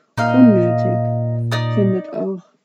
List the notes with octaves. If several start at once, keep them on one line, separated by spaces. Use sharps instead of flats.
A#2 D#4 D#5 F5
D#4 D5 D#6